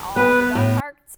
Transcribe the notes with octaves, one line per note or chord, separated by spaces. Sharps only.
B3 B4
A2